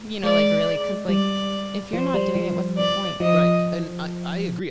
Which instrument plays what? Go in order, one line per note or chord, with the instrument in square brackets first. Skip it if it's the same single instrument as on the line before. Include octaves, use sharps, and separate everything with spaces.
[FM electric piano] G#3 [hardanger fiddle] D5
[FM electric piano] G3 [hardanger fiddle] D5
[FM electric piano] F3 [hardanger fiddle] C5
[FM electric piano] G3
F3
[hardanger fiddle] D5
[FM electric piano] F3 [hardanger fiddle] D#5